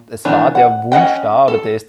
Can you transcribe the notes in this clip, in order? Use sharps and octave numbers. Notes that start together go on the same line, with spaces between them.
D#3 E3 B3 D4
F#5
C#4 D#5 F#5 G5
A4